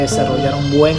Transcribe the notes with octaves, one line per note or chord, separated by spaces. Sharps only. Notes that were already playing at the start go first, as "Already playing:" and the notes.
Already playing: F5
A3
D3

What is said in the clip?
desarrollar un buen